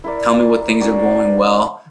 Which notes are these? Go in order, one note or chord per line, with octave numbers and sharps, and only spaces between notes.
E4 A#4 D5
C#4 F#4 A#4 D5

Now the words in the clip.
Tell me what things are going well.